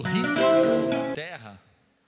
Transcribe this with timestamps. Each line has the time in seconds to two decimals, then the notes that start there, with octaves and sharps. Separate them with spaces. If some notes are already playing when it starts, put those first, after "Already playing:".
0.05 F#3
0.24 D4
0.36 E4 G4 C5
0.63 D#2
0.92 C#4